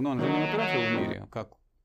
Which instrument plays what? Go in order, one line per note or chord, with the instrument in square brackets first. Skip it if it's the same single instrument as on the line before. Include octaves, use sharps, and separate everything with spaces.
[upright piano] D#3 A#3 D#4 [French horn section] F#3
[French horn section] F#3
[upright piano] A2 F3 C4 D#4